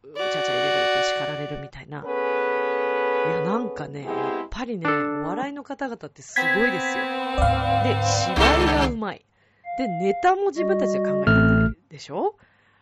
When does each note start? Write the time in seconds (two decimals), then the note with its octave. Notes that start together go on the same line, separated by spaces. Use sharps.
0.16 F#4 D5
2.05 B3 C#4 G#4 A4 B4
4.02 G#3 B3 C4 E4 G4 G#4
4.85 D4 A4
6.36 B3 C4 G#6 B6
7.38 D2 G#2 D5 F5
8.36 C#2 G2 D#3 A4
9.65 F5
10.57 G3 F#4 D#5
11.27 A1 A3 C4 F6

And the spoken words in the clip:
ちゃちゃ入れられて叱られるみたいな。いや、なんかね、やっぱりね、お笑いの方々ってすごいですよ。で、芝居がうまい。で、ネタも自分たちで考えててでしょ？